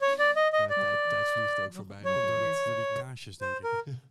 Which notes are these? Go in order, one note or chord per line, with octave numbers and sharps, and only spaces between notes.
C#5
D5
D#5
D#5
D5
C#5
C5
A#4